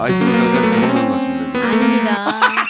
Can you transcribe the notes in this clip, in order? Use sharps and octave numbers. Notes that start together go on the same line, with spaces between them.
F#3
A#3
B3
A#3
A#3
B3
A3
A#3
C4
C#4
C4
B3
A#3
A3
A#3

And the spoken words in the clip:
아이스크림 가게가 지금 대박 나는 것 같습니다, 지금. 아닙니다.